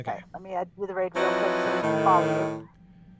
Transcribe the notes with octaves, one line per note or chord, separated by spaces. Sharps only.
F3 F#3 C4 E4 B4 D#5
A2 D#3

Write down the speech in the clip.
Okay. Okay, Let me uh, add you the raid real quick so we can follow you.